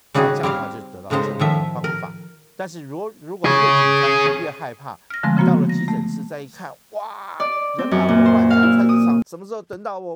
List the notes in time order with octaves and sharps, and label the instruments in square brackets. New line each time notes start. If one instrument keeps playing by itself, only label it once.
[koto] C#3 G3 D#4 F#4 G#4
G3 C4 G4 F5
A2 C#3 G#3 D#4 C5
A2 D#3 F3 E5
A#4
[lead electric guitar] G#4 C#5
[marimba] F6 A#6
D3 F3 G#3 A3 C4
C#3 F3 A#3 B3 F#4
A#6
A3
[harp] D5
C4
F#2
A#2
C5
F5
E4
D#6